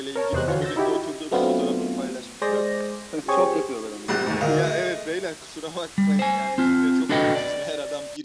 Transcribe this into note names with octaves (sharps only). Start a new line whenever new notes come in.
A#4 C#5 A5
E2 C3 C5 D#5 F#6
D3 E3 F4 F#4 C5 C#5
E6 G6 A6 A#6
D#4 E4 F#4 G4
F#3 A3 B3 C4 D4 F4
G#3 G#4 C5 D5 A#6
G4 G#4 C5 C#5
A#1 G3 C5 F#5 F#6
D#2 G#2
D2 A#2 D#3 F5
G#3 A3
G3
C5 G#5
C4 F4
D4 F#4 A4 B4 D#5 G5
D5